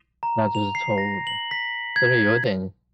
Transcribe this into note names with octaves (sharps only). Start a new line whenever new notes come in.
A#5
F7
C7
A#6
F#7
B6
G#6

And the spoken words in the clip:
那就是错误的。这个有点，